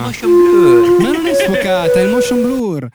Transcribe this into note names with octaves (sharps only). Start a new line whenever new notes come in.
F4
C#5
B4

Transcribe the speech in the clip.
motion blur. Ma non è sfocata, è il motion blur.